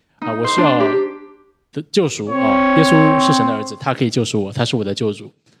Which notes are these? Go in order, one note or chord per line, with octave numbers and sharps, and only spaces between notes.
D#4
C5
D4
G4
C4 C#5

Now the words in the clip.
啊，我需要的救赎啊，耶稣是神的儿子，他可以救赎我，他是我的救主，